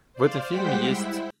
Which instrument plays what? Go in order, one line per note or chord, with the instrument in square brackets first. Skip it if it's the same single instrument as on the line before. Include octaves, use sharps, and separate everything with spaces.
[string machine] C5 D5 F5
G3 G#3 C5 F#5 G5 B6
E4